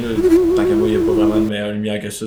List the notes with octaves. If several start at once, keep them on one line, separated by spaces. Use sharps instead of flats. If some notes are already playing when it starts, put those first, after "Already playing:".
E4
F#4
E4
F#4
E4
F#4
E4
F#4
E4
F#4
E4
F#4
E4
F#4
E4
E4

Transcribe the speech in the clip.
Là. Tant qu'à moi, il n'y a pas vraiment de meilleure lumière que ça.